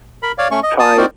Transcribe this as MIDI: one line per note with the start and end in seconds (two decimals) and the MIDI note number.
0.23 0.32 70
0.23 0.32 83
0.38 0.48 73
0.38 0.48 74
0.38 0.48 77
0.51 0.60 57
0.51 0.60 61
0.51 0.60 85
0.63 0.74 75
0.79 0.97 81
0.79 0.97 87
0.97 1.06 60
0.97 1.06 63
0.97 1.06 66
0.97 1.06 70
0.97 1.06 72
0.97 1.06 74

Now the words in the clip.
try